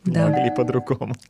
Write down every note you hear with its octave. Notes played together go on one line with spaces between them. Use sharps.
D5
D#4
F#5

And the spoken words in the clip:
Да. Не могли по-другому.